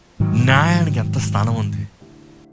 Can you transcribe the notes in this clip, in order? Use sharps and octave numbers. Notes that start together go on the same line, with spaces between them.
G#2 D#3 F#3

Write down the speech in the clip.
న్యాయానికి ఎంత స్థానం ఉంది?